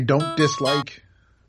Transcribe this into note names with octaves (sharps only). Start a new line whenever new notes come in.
E4
C#6
C#5 D#5 F5 G#5 B5 C6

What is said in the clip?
don't dislike